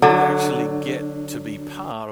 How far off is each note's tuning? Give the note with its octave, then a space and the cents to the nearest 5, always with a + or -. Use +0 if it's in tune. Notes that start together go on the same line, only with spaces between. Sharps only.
D3 +0 F#3 +0 D4 +40